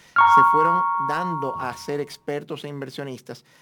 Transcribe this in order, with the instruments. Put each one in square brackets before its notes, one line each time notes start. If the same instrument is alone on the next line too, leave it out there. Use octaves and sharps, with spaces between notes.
[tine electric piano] A#5 C#6 F6